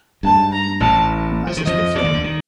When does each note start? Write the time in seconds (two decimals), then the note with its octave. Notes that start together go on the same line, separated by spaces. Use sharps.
0.23 G2 A5
0.52 A#5
0.80 A1 A2 A5
1.47 F3
1.57 D#3
1.66 F2 F3 D#5
1.95 F2 F3 D5
2.04 D#2 D#3
2.13 D2 D3
2.24 D#3